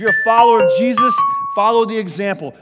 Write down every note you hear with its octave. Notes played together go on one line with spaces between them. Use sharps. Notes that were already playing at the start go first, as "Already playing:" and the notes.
A6
A#5
C5
D6
C#6